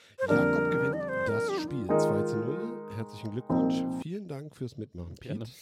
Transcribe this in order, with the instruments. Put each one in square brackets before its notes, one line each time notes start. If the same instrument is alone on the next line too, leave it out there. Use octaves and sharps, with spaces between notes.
[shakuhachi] C5
[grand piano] F2 D3 G3 A#3 D4 [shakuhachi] A#4
[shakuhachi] D#5
D5
C5
A#4
G4
D#4
F4
[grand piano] D#3 G#3 D#4 A#4 [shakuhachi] F4
[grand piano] C2 A#2 F3 C4 D#4